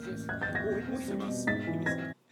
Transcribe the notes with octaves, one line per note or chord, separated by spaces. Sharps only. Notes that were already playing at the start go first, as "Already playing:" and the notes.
Already playing: C#2 A#3 F6 G6
A1
F#1 F#6 G#6
G6 A6
E2
G#6 A#6
B2
C4
G3
B2
G#2 A6 B6
E3
C4 G#6 A#6